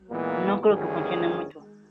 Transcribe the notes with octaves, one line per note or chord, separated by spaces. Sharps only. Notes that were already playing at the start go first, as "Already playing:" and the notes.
A#2 E3 G#3 A#3 B3
D2 G2 D#3 E3 C#4 G#4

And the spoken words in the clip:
no creo que funcionen mucho.